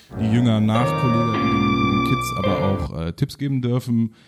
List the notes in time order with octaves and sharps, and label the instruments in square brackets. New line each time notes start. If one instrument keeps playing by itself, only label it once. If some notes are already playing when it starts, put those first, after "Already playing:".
[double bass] A1 F#2
[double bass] F2 D#3 [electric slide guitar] C#5 [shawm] D6
[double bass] B1 [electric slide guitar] A#3 C#4 F4
[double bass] F2 [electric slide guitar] D3 C5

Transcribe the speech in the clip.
die jünger Nachkolleger, die den die den Kids aber auch äh, Tipps geben dürfen.